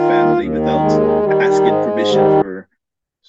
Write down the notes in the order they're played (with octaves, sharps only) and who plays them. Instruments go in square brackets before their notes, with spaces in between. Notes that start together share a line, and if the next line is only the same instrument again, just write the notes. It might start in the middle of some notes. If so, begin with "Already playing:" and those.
Already playing: [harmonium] D#3 F4
D#2
D#2
D#3
D#2 G#3
D#3
D#3 G3
D#3
G#2 G#3
G#2
D#3 G3